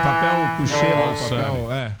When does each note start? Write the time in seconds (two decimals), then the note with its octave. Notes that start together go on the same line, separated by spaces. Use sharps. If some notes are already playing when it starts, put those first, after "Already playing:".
Already playing: E3
0.70 D3